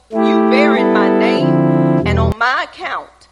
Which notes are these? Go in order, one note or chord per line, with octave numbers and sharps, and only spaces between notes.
A3 E4 G4
G3 B3 E4 A4
D3 F3 C4 E4
E2 B2 G3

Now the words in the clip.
you bearing my name and on my account.